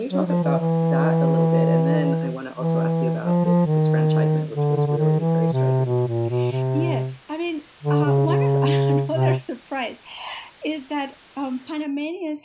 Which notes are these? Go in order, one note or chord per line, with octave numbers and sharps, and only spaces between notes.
F#3
F3
E3
E3
E3
F3
F3
D#3
D3
D3
D3
D#3
E3
C3
B2
A#2
B2
C3
D3
C#3
C#3
C3